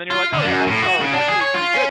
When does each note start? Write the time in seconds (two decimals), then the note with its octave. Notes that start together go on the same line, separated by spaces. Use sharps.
0.10 F4
0.33 D3
0.45 F#2
0.67 A2
0.82 F#4
1.00 C#3
1.13 D4
1.28 G#4
1.41 C#5
1.55 F4
1.74 C#4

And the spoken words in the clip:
then you're like, oh, that nice car was actually pretty good